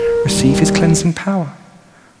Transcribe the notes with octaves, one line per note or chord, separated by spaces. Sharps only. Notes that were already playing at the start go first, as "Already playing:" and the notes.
Already playing: A#4
D#2 D#3 G3